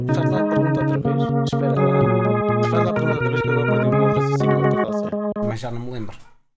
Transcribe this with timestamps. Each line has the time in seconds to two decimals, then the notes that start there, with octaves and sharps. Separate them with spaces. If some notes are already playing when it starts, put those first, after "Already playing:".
Already playing: B2
0.09 C#3 D#4
0.33 G#3
0.57 C#3
0.81 C#3
1.05 C#3 A#3
1.29 C#3
1.53 C#3 A#3
1.77 F#3 G#4
2.01 A#2
2.25 G#3
2.49 A#2
2.73 G#3
2.96 B2 A#4
3.20 B2
3.44 B2
3.68 G#3
3.92 C#3 G#4
4.16 C#3
4.40 G#3 F#4
4.64 G#3
4.88 G#3
5.12 G#3
5.36 G#3